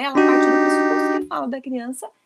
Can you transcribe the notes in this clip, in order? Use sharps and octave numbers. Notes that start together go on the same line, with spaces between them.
D4 D#4 F#4 G4